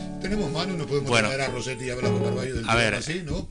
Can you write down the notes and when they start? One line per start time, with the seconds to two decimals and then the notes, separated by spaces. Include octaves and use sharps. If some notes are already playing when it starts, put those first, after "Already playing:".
Already playing: F#2 D3 A3
0.36 G#4
1.48 A4
2.02 A2 F#3 A3 G#4
2.21 G#4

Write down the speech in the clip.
tenemos mano y no podemos Bueno. traer a Rossetti y a Velasco Carballo del A ver, así, ¿no?